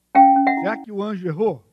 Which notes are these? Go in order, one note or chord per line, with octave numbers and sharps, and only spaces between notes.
C#4 F5 G5
C#4
E5 F#5
E4